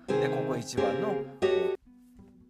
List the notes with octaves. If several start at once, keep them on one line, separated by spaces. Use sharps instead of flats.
C3 D#3 C4 G#4
C#3 A#3 C4 G4 G#4
F#4 G4 A4 C#5 D#5